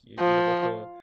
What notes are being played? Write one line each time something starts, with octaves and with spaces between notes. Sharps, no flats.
F3